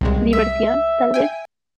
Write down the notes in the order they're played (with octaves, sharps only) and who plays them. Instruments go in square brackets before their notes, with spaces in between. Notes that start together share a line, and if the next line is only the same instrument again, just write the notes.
[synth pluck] C2 C3 G#3
[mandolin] E5
[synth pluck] G5 G#5